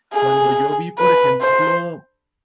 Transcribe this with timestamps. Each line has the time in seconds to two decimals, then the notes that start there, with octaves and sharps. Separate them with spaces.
0.13 G#4
0.99 B4
1.41 C5